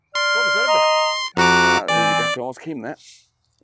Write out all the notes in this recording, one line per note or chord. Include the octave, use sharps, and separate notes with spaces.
D5 C6 F6
D#5 A#5
F2 F3 F#4 F#5 A#5 D6
E3 C4 D5 G#5